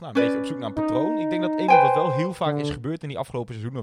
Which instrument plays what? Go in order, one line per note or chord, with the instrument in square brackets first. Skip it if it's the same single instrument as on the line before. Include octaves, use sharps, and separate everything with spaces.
[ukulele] C#4 B4 D5
[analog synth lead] D#4
[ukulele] B4 G5 G#5 [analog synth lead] C5
[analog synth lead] D3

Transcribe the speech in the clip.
Nou, een beetje op zoek naar een patroon. Ik denk dat één ding wat wel heel vaak is gebeurd in die afgelopen seizoenen,